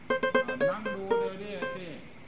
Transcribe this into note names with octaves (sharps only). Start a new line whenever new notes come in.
C5
C5
C5
C5
C#5
C5
A#4
C5